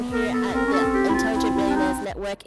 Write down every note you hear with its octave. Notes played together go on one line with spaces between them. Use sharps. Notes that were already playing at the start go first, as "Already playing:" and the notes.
Already playing: B3
A#4
A4
C4 A#4
C#4
A4
C4
G4
E4
F4
E4
E4
D4
D#4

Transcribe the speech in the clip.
here at the Intelligent Millionaires Network